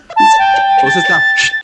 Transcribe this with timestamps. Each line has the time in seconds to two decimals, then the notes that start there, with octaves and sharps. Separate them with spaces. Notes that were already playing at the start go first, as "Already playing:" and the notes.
0.16 A5
0.38 G5
0.85 A6